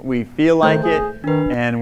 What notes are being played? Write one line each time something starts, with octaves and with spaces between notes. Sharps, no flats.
D#3 A3 C5 G6
G#4
D#3 D4 B4